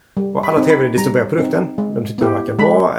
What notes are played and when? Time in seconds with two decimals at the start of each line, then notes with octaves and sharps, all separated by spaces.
0.17 G3
0.43 B5
0.57 C4 D#4
0.70 B5
0.97 G3 A#5
1.38 C4 D#4
1.78 G#3
2.18 B3 E4 G4
2.59 G#3 B5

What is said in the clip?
och alla tre ville distribuera produkten. De tyckte den verkade bra.